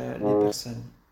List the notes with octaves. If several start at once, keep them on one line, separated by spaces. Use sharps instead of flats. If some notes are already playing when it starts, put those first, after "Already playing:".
G#2